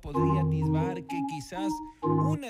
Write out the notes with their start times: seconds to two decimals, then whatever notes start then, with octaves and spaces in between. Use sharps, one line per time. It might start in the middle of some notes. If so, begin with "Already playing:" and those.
0.15 F2 D#3 C#4 F4
0.63 D#4
1.09 C#4
1.56 D#4
2.03 G#2 D#3 C#4 F4